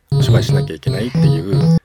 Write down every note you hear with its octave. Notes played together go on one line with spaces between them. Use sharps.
C#3
C3
A#2
C3
C#3
C3
E3
C#3
C#3
E3